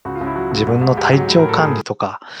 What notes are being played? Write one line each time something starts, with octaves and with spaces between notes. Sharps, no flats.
C#2 F#4
F4
C#2
E4
F#3 F#4
C#2
G#2
G#2
G#2 G4
F#3
A2
A2 A#4
A4
A2 G#4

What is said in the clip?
自分の体調管理とか、